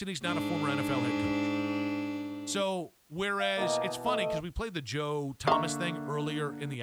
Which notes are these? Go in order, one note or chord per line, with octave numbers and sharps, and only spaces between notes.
G#2 D4
F5
B2 E3 A#3 D#5
A5
A3 D#5
D3 A#3 E5 F5 A#5 C#6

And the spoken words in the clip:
and he's not a former NFL head coach. So, whereas it's funny because we played the Joe Thomas thing earlier in the